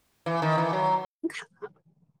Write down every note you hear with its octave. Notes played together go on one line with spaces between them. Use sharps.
E3
D#3
E3
F#3